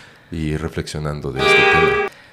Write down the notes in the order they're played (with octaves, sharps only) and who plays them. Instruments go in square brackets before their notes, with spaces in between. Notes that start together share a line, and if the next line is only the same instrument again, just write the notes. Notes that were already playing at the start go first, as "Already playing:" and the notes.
[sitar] G#3 A#3 [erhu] G4